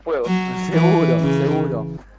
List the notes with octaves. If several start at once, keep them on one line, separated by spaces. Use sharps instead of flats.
F#3
E3
C#3